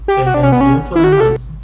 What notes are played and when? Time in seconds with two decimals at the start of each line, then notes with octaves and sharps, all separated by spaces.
0.08 G4
0.26 F#4
0.34 D4
0.43 C#4
0.52 B3
0.61 C#4
0.95 E4
1.04 F#4
1.13 G4
1.20 A4